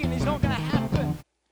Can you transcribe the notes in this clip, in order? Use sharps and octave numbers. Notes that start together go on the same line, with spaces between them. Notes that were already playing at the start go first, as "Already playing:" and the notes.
E2
B1 C3 F3 G3
D#2 G#2 B2
D#3
C3 A3 C4
E2 G#2 D3 F3